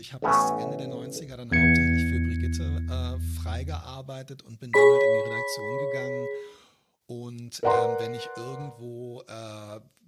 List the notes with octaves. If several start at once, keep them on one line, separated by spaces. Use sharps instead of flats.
A1 A2 A3 B3 C#4
E2 G#6 C#7
G#4 C#5 B5 B6
A#4 B4 D5 F#5 A#5 C6